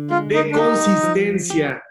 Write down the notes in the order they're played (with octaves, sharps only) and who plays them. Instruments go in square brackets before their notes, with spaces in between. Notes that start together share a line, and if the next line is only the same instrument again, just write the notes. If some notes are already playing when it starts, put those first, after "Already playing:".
Already playing: [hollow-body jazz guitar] D3
[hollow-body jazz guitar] G#3 [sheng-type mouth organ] F4
[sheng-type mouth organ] D#4
D4
[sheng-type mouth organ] D#4 [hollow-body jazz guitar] G4
[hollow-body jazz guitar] F3
G4